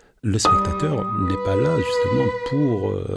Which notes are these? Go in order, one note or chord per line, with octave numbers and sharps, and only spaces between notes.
G3 D#6
B4